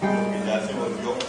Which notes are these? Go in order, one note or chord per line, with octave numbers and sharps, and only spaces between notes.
G3 G#3 G5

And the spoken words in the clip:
lo que ya se volvió